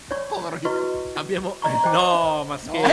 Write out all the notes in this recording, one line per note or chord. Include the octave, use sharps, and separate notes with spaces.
C#5 D5 C#6
E4 F#4 B4 D#5 C#6
D5 D#5 A#5 C#6
C5 D#5 G5 D6